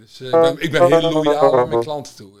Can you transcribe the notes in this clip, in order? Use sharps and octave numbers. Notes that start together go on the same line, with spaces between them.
E3
F3
E3
E3
D#3
D3
C#3
C3
B2
A#2